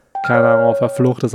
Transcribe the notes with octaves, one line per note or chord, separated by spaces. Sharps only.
G5
F6
C#5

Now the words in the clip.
keine Ahnung, auf der Flucht ist.